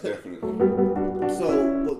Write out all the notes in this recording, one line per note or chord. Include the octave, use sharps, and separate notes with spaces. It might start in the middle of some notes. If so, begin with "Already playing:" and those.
F#3 A3
G3 B3
G3 B3
D4 F#4
D4 F#4
C#4 E4